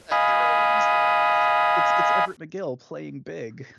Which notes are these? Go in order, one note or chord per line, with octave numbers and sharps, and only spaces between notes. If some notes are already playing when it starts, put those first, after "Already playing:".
D#5 F5 G#5 B5 D#6